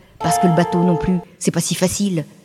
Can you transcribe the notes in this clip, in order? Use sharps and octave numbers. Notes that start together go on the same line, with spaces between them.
A#3 G#4 A4